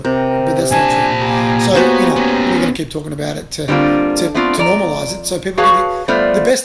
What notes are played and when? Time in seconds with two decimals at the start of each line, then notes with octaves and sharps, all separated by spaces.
0.05 C3 G4 A#4
0.71 A#2 D4 G#5 A5
1.22 A#3 G4 G#5 A#5
1.75 B3 F#4 C5 C#5
2.16 B3 C#4 C6
3.68 D3 G3 A#3 C4 D4 F4
4.34 A3 B3 C4 D4 F4
4.58 F2 D5 A#5
5.58 F#4 G#4 B4 C#5 F5 A5
6.08 G3 A3 B3 F4 C5 D5